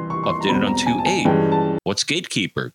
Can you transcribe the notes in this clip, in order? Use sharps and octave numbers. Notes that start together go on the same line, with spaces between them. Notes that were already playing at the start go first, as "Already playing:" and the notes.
Already playing: C2 C3 E3 C6
C#6
C#6
C6
A#5
E2 B2 G3 C4 B5
A#5
G#5
A5
G#5
G2 E3 G#3 C#4 G5
A5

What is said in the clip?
updated on 2.8. What's Gatekeeper?